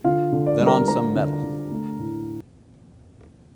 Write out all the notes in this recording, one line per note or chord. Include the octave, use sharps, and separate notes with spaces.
D3 F4 F5
D3
D5
G3
A#4 A#5
G3 A#4 A#5
D3
D3
A3
A2